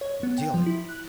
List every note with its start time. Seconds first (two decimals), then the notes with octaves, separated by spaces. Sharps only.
0.01 C#5
0.23 B3
0.38 G5
0.54 F3
0.66 E4
0.88 F#6